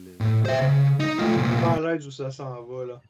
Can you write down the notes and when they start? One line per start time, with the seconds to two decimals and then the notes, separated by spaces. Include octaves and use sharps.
0.20 A2
0.45 C5 E5
0.62 C#3
1.00 D#4
1.19 A3 F4
1.35 C2 A#2